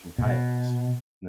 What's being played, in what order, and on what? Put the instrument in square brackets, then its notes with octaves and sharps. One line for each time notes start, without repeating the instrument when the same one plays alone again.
[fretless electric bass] B2